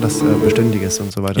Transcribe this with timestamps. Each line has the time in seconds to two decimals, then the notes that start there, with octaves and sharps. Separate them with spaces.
0.01 D3
0.11 A2
0.21 D3
0.31 A2
0.41 A3